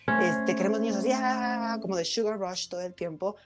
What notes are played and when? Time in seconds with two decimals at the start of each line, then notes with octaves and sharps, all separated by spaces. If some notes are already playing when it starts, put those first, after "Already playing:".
0.08 A3 C4 C#4 C5